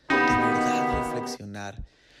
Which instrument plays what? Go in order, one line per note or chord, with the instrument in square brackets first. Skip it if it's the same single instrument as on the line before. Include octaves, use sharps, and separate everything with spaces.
[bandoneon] B2 D#3 A#3 [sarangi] B3 [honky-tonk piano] C#4 G4 B5 [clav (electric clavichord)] D#4